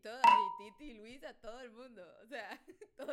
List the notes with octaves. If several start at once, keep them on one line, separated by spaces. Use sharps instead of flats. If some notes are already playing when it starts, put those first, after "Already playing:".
A#5 B5